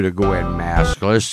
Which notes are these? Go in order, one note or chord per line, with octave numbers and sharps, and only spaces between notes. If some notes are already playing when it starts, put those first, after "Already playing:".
F#1 G3 C4
C3 D#3 B3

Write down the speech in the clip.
to go in maskless,